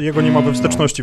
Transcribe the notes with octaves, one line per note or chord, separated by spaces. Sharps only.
B2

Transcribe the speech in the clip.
jego nie ma we wsteczności